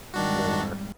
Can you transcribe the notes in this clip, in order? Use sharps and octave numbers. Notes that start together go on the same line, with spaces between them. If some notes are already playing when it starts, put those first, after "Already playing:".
G#1 D#3 G3 D4 F#4